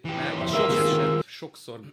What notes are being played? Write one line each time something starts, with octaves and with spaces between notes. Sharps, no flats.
E3 G4
F2 E5 C6
E2 C#3 A#3 G4 A#4 E6
D#3 G#3 C4 F4 G#4